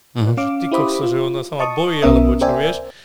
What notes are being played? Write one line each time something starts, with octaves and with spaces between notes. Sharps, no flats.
C#4 F5 D6
E4 G4 C5 B5 D6 D#6
F4
D#5 A5 C#6 D#6
B1 B3 C#4 A#4 E5 D#6
A#4 C5 D5 E5 G5 G#5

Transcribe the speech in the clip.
Uh-huh. Že ty kokso, že ona sa ma bojí, alebo čo vieš.